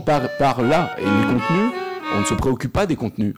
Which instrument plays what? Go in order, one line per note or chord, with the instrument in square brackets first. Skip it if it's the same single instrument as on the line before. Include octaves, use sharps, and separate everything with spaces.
[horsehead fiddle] D5
A#4 F#5
C#4 B4
A4 C#5
F#4 G4
D#4 C#5